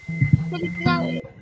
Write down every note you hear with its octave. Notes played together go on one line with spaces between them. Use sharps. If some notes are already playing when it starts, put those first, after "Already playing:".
E3
D3
E3
F3
G2 E3 B3